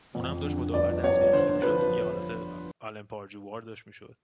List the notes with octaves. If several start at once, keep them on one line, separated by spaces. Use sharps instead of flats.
F2
D3
G1 D5
G1 C#5
D3 C5
F3 B4